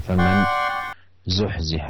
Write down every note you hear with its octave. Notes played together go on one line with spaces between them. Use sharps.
D5 F#5 G5 C6 C#6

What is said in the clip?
فمن زحزح